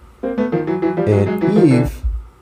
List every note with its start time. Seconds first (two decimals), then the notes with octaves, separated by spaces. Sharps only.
0.23 A#3 C4
0.38 A3 B3
0.52 D#3 F3
0.67 E3 F#3
0.82 E3 F#3
0.97 F3 G3
1.11 F#3 G#3
1.26 F#3 G#3
1.41 E3 F#3
1.56 D#3 F3
1.71 D3 E3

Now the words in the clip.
And Eve